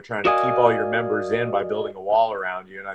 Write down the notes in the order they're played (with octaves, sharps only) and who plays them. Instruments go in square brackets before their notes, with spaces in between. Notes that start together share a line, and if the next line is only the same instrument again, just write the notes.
[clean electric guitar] F#4 A#4 D5 D#5 F5 G#5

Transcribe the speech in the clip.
trying to keep all your members in by building a wall around you, and I